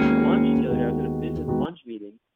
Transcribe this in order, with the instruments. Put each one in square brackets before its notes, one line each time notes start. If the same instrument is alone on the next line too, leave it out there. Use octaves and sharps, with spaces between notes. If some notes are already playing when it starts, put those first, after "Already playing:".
Already playing: [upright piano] D#2 D#3 G#3 B3 F#4 [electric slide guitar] A#3 C#4
[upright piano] D#2 D#3 G#3 B3 F#4
D#3 G#3 B3 F#4